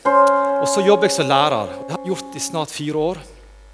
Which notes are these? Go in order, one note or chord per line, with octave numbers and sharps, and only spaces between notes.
C#4 C5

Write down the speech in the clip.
Og så jobber jeg som lærer. Det har jeg gjort i snart fire år.